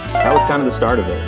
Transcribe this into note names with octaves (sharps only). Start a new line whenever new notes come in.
F5
E5
D5
G5
A#5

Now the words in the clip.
that was kind of the start of it.